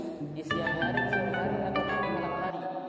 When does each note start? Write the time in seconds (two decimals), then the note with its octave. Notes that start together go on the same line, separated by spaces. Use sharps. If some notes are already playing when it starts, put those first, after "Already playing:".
Already playing: E4
0.20 D3
0.51 C#2 D5
0.67 A5
0.82 B2 G5
0.97 A5
1.13 G3 G5
1.34 F#5
1.44 C#2
1.76 D4 D5
1.89 C#5
2.03 E3 B4
2.17 C#5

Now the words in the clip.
di siang hari, di sore hari ataupun di malam hari